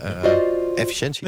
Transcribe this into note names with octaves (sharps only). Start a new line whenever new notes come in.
F4 F#4 C5 D5 D#5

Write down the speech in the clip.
efficiëntie.